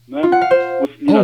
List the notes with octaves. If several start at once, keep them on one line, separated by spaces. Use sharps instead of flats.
F4
F#5
F5
C5